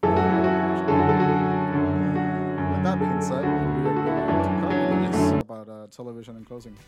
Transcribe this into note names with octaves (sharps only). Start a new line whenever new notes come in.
F#2 E3 A4
F#4
E4
F#4
F#2 D3 A4
F#4
A4
F#4
F#2 D3
F#4
F#2 D3
A4
D2 D3 F#4
A4
F#4
E4
D4
F#2 E3 D4
F#3
F#3
F#2 D3 A3